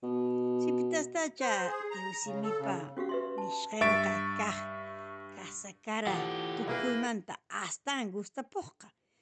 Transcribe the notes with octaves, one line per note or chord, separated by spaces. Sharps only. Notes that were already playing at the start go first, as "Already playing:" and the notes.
B2
C5
G#4
A#5
C#3
A4
C#3
C#4 F#4 G4 F5
B4 E5 C6
A5
G2 E5 C#6 A6 D7
E3 F4 G4 A4 F#5
A#3 E4 G#4 B4